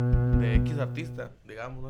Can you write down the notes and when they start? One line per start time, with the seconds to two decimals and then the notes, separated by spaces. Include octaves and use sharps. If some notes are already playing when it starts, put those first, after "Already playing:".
Already playing: B2
0.13 B3
0.33 B3
0.55 B3